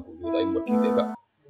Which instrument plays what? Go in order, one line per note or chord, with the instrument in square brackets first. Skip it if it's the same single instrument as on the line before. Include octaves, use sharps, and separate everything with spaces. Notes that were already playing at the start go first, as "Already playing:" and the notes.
[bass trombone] E4
[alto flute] A3 [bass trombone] B3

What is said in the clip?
ampun tapi medite gak